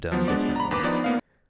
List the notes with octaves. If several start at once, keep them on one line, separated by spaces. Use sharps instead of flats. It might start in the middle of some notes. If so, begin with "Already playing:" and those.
F3 F#3 B3
G#3 B3 D4 D5
A#5 B5
D#2 B4 D6
F3 B3 D#4 D5
A#3 B3 F5